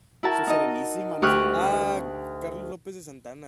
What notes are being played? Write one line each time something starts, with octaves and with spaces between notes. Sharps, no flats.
E4 F#4 A#4 A5
D#4 D#5
D2 G4 C#6 D#6 F6 F#6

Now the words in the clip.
su serenísima, no sé qué mamada. Ah. Carlos López de Santana.